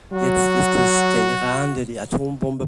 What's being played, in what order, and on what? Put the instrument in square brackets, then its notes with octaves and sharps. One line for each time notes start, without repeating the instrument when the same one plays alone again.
[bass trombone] F#3 [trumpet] F#4